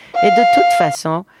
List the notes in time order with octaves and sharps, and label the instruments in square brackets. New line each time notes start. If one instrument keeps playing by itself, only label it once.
[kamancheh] F5